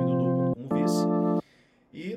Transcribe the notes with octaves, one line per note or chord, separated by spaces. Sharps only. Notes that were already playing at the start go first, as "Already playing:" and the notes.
Already playing: C3 F3 C4
F3 A3 D4